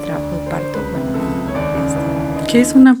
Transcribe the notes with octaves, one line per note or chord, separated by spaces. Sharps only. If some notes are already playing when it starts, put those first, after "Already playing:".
Already playing: D3 D5
D2
D3
C5
D2
C5
C#2 B4
C3
C#2 A4
C#2
C#5
D#2 D5
C#3
E3
E3
D3 D#5
D3